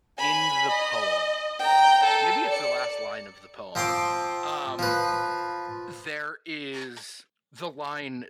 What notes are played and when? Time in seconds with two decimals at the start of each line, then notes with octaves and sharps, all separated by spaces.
0.18 G#5 B5
0.69 D#5
1.60 G5 A#5
2.04 A4
2.46 D5 C#7
3.75 F3 C4 G5 C6 D6
4.79 F3 B4